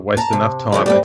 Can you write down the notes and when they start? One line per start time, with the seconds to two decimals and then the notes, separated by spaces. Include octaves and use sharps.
0.17 A5 A#5
0.33 C3
0.72 G2 C#3 F3 G#3
0.86 G3 A3 C4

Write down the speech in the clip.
waste enough time and